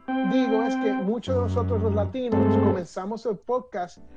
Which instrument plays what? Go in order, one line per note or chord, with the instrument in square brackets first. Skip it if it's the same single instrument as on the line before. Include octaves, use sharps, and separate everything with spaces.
[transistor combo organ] C4 G5
F#2
G2 G#3 A3 C4 A4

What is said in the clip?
digo es que muchos de nosotros los latinos comenzamos el podcast